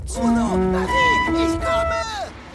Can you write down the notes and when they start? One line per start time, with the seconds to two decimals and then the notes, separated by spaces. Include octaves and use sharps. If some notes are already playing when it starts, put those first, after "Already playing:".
0.16 A#3
0.51 F#3
0.90 B5
1.31 E4
1.64 E5